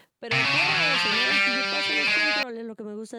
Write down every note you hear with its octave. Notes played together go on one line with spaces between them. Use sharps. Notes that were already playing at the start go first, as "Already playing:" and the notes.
C3
C#3
D3
D#3
E3
F3
G3
G3
G#3